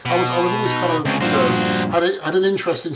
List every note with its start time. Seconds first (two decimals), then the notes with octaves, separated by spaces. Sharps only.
0.05 B2
0.66 D#4
1.05 C#2 C#3 C4 D4
1.21 G2 A#2 F3 F#4 C5